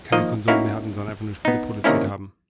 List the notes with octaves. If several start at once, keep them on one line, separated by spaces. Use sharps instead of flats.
D#3 F3 A#3 D#5
A#3 C#4 D#4 E4 F#4 F5
B3 D#4
C3 D#3 A#3 C#4 E4